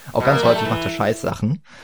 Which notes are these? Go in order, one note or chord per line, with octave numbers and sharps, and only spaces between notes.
B2
A#3
G3
A3
E3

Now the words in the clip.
Auch ganz häufig macht er Scheißsachen.